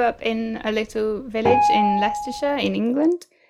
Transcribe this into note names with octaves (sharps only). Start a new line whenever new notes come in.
G#5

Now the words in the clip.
up in a little village in Leicestershire, in England.